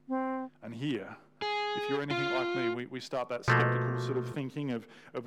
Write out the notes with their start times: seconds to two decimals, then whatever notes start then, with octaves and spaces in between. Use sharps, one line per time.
0.08 C4
1.42 G#4
2.11 F4
3.48 B2 F3 A3 A#3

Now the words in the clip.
And here, if you're anything like me, we, we start that skeptical sort of thinking of, of